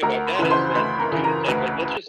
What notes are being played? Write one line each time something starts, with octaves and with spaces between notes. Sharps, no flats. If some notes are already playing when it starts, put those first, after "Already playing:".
D2 A#4 A#5
B5
C6
C#3 E3 B4 B5
C5 C6
D2 B4 B5
A#4 A#5
C#3 E3
A#4 A#5
D2 B4 B5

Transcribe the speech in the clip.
about that is that you do like like let's just